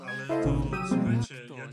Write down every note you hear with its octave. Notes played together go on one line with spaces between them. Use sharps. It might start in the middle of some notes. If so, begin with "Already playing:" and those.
G#6
E4 A4 C5 D#5 F5
A1 B2 D3 D#3 C#4
F#3 G4 D#6 E6 D#7
B2 F3 G3 G#3 A#3 C4
A#2